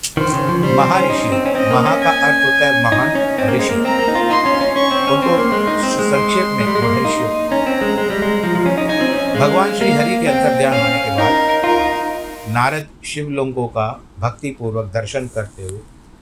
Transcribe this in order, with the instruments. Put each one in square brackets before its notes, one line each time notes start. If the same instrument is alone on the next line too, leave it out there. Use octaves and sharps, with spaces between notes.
[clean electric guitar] D#3 [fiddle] C5
[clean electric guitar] C#3
F3
[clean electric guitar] G3 [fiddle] C5
[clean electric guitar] C4
C#4
D#4
C4
C#4
[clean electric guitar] C4 [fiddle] D#5
[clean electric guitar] A#3
C#4
[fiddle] G#5
[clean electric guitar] D#4
C#4
C4
A#3
G#3
A#3
[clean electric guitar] C4 [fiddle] A#5
[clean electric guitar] A#3
D#4
F4
[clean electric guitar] D#4 [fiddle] C6
[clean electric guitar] C#4
C#4
[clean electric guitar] C#4 [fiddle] C#6
[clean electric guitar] C4
C#4
[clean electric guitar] C4 [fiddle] C6
[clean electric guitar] A#3
G#3
D#4
C4
G#3
[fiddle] C6
[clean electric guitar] G#3
G3
G#3
A#3
D#4
[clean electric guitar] C#4 [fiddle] A#5
[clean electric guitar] C4
G#3
G#3
G3
G#3
F3
F3
C#4
D#4
[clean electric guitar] D#4 [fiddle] G#5
[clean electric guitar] C4
C#4
[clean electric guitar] G#3 [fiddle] F5
[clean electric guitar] A#3 [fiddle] F5
[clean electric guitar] C4 [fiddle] G5
[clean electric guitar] C#4 [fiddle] F5
[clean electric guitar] D#4 [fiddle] A#4
[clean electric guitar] F4 [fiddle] A#4
[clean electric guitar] D#4